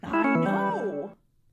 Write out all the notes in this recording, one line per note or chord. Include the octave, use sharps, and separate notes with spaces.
E4
C#4
E3
G3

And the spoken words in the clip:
I know.